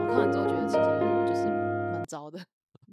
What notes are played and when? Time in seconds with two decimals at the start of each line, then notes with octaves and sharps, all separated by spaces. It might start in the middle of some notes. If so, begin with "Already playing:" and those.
Already playing: G#2 G#3 F4 G#4
0.08 A#4
0.17 C#4 G#4
0.45 G#4
0.60 G#2
0.73 A#4 D#5
1.01 G#3 F4
1.44 G#2